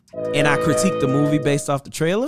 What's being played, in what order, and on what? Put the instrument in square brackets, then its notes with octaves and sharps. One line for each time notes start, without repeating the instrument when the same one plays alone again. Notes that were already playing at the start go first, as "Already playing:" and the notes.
[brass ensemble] A1 B4 D#5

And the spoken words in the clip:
and I critique the movie based off the trailer.